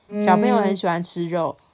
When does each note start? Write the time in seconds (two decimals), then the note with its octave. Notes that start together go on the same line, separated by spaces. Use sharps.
0.12 G#3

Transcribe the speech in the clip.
小朋友很喜欢吃肉。